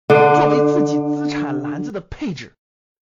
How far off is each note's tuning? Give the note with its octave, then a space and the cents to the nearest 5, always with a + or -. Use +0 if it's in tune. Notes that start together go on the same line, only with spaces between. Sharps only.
D3 +0 D4 +40